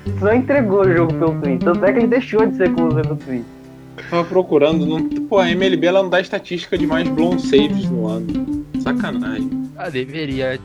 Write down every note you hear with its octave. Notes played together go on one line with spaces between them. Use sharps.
G2
G#2
B2
C3
C3
D3
D#3
F3
G3
G#3
C4
B3
C4
B3
B3
C3
D3
F3
C4
D4
D4
B3
G#3
B3
C4
D4
C4
C4
B3
C4
C4
G#3
G3
F3
D4
C4
D4
C4
B3
G#3
B3
C4
C4
C4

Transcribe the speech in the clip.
só entregou o jogo pelo Twin. Tanto é que ele deixou de ser closer do Twin. Tava procurando. Não... Pô, a MLB ela não dá estatística de mais blown saves no ano. Sacanagem. Ah, deveria.